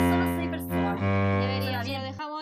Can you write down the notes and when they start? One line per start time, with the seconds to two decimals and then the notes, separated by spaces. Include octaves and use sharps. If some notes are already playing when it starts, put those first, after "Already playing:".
Already playing: F2
0.70 F2
0.98 G2